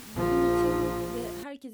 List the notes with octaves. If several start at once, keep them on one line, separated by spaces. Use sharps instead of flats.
A#1 F3